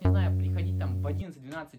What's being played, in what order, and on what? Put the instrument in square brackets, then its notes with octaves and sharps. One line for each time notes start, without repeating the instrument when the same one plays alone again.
[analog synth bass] F#2